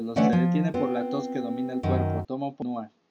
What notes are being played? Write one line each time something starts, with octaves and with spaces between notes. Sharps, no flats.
D3 E3 A3 C#4 D5 F#5
F3
B3 C4 F4
F#2 D#3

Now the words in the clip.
Los se detiene por la tos que domina el cuerpo. Tomo punua.